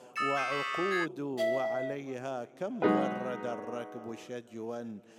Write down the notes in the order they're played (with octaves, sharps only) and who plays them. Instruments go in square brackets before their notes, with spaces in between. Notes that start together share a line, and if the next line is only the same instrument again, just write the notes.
[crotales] D#6 E6 A6 C#7 E7
C#6 F6 G6 C7 D#7
C#6 D6 B6 F#7
D6 E6
G#6 A6 C7
[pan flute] E5
[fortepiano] F#3 G#3 D#4 G#4 B4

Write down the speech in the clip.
وعقود وعليها كم غرد الركب شجوا